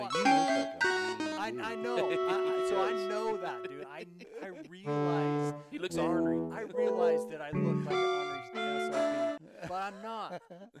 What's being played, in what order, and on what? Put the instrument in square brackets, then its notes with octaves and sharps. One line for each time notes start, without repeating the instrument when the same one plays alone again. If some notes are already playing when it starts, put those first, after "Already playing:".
[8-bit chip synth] B4 C#6 E6
[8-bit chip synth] C#4 G6 C7 [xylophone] G5 G#5 D7
[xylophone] E5
[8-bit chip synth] F#4 A#5 [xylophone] F#6 G6 B6
[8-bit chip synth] D#4
[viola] F#4 E5
[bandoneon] D3
[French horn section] E2 E3
A3 G4 B4
[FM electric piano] D3 F#3 G#3
[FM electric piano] F#4 [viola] F5 D6
[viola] A3 F5
[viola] D4 [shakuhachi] E5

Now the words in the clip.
I- You look like a mean. I, dude. I know. I, I, so I know that, dude. I, I realize He looks that- ornery. I realize that I look like an ornery sob, but I'm not.